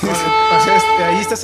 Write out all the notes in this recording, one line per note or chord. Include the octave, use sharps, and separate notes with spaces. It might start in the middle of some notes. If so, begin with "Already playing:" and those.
A4